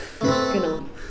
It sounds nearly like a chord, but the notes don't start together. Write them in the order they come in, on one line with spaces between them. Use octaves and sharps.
A3 B4 C4 A4